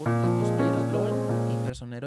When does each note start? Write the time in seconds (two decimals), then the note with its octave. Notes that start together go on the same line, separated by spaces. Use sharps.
0.06 A#2
0.24 F3
0.41 G#3
0.59 C#4
0.76 A#2
0.93 G#3
1.11 C4
1.29 A#2